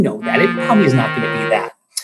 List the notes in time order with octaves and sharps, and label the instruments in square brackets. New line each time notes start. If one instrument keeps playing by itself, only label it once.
[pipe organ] F3 [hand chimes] A#3
[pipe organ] D#3 [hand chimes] F4 C5
[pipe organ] D#3 [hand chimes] C4
[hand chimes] F4 A#4 C#5